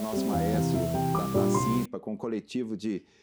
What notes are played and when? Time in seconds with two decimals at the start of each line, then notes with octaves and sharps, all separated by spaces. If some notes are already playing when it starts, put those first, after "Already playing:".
Already playing: E5
0.13 G3 C4
0.33 E2 F5
0.53 C3 E3 F5
0.74 E2 E5
0.93 C3 E3 G5
1.14 C2 D6
1.34 A#2 G3 D4
1.54 C2 C6